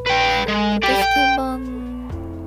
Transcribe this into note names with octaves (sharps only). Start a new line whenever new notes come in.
B4 G5
G#3
G4 D5
G5